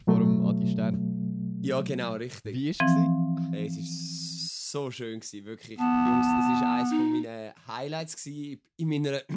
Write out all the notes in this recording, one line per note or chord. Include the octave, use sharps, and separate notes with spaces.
B2 F#3 A3
E3 F3 C4
B3 A5
D#4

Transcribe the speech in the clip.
Vor dem Adi Stern. Ja, genau, richtig. Wie war es? Ey, es war so schön, gewesen, wirklich. Jungs, es war eines meiner Highlights gewesen in meiner